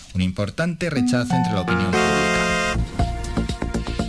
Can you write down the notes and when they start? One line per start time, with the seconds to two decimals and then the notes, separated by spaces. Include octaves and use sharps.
0.96 B3
1.30 F3 F#5 A5
1.68 A#2 F6
1.93 A3 F#4 C5 D#5 F5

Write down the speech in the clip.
un importante rechazo entre la opinión pública.